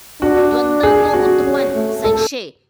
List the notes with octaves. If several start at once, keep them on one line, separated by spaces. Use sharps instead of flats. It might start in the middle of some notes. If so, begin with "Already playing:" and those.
D4 F#4
G#4
F#4
C#4
A3
A4